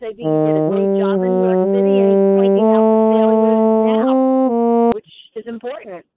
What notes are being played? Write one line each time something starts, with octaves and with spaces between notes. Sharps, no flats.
D#3
G3
F#3
G3
A3
C4
A#3